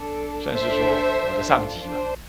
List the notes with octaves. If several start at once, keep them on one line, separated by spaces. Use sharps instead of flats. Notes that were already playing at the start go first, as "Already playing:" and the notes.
Already playing: D4 A4
D4 A4 C5 E5
D4 F4 A4
D4 C5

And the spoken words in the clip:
算是说我的上级吧，